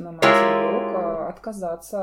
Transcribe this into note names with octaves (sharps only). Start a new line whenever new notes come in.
G#3 E4 F4 G4 A#4 C#5